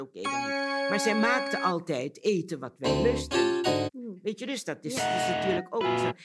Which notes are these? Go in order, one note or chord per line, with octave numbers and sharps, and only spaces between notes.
C#4 G#5 C#7
D2 A3 C4
C#4 F4 G4 C#5 A5
G#2 D3 F#4 D#5 F#5 A#5
A3 D#4 F#5
A#2 F4 F#4 B4 E5 G#5